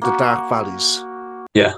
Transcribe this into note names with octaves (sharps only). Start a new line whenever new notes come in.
A#3 F#4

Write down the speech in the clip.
the dark valleys, yeah,